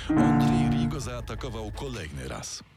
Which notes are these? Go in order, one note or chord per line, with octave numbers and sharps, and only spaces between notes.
D#3
A#2 D3